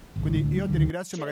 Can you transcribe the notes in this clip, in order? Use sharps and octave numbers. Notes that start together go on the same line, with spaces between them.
G#1 C#2
D2 A2
G3
D2 D#3 G3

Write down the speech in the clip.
Quindi io ti ringrazio, certo.